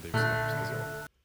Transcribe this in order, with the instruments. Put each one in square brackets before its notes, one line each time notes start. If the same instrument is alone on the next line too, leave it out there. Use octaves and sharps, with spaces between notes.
[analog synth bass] A#2 [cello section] D3 [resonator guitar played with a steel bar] A3 [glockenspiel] E6 F#6